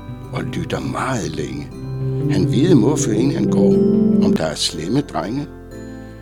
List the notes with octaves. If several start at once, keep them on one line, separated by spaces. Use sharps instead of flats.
B2
C3
B2
B2
B2
C3
C3
D3
C3
D3
E3
E3
F3
G3
F3
G3
A3
A3
G3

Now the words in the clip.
og lytter meget længe. Han ved må før han går, om der er slemme drenge.